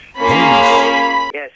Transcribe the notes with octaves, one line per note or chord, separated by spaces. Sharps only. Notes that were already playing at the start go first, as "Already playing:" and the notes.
A#3 C#4 F4 G#4 B5